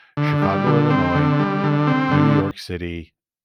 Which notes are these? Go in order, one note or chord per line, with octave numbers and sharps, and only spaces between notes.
D3
G3
D3
C4
D3
G3
D3
C4
D3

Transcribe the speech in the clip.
Chicago, Illinois, New York City,